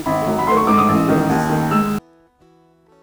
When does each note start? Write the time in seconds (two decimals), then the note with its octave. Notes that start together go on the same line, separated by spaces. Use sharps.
0.06 G#1 B5
0.26 F#3
0.39 B5
0.47 A3 C6
0.57 C#6
0.67 G#2 D6
0.78 D#6
0.89 A1
1.08 D#3
1.29 D#2
1.50 D#3
1.71 G#3 E6